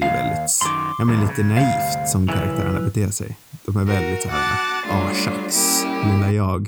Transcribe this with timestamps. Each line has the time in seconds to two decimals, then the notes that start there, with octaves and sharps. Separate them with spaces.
0.02 D#2 F5
0.61 F#2 D#3 C6 D6
1.07 D#1 B1 D#3
1.29 C#3
1.57 D2 G2 C3 F5
2.28 C2 C#3 E3 F#3 B4
3.87 F#4 A#4
4.29 F#4 F#5 A5 D6 F#6 A6
4.87 F#3 G3 A3 D4 F4
5.51 A#2 G3 C#4 E4 G4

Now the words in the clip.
ju väldigt, ja men lite naivt som karaktärerna beter sig. De är väldigt så här, ah tjacks, lilla jag.